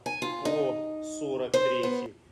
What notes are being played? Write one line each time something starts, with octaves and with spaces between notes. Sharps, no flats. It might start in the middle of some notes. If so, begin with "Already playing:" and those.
G#5
F4
D#4
C5
B3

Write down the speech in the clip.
по 43.